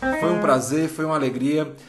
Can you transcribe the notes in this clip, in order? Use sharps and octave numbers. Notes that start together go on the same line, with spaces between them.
C4
D#4
G#3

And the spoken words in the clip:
Foi um prazer, foi uma alegria